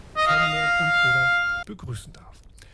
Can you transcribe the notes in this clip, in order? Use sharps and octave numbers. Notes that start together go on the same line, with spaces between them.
D#5
F5